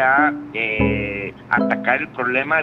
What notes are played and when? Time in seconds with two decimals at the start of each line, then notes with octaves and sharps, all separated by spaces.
0.18 D4
0.79 D2 A#2 G#3 C#4 G#4 B4
1.57 G#3 C4 B4 E5